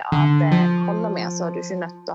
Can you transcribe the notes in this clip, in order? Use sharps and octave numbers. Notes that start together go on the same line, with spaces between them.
D3
F3